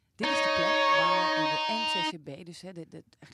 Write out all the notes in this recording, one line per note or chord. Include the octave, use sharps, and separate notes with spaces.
D#4 C#5